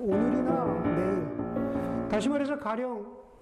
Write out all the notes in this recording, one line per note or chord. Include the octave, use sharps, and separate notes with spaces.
A#1 D4
F3
A#2 E3 E4
A#1
A#1 D4
A#2
A#2
A#1
A#2 C#4
A#1
A#2